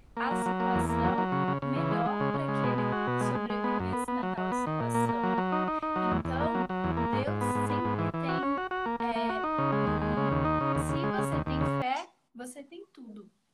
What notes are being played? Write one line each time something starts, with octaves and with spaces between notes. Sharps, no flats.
A#3
F#3
F#3
A#3
E2
A#3
F#3
F#3
C#3
C#3
C#3
E3
G#3
G#3
C#3
C#3
G#3
B2
G#3
F#4
B2
G#3
G#3
G#3
B3
F#2
B3
B3
F#3
F#3
B3
D#3
A#2
A#3
A#3
F#3
F#3
D#4
D#4
D#4
F#3
E2
E2
A#3
F#3
F#3
E2
A#3
G#2
G#2
B3
G#2
B3
G#2
E3
E3
F#4
C#4
F#4
F#4
A#3
A#3
A#3
F#4
D#4
C#3
G#3
D#2
G#3
C#3
D#2
D#4
C#3
D#2
C#3
G#3
C#3
D#2
D#2
C#3